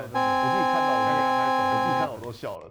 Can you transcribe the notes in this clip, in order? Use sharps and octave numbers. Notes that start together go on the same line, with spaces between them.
C4 G#5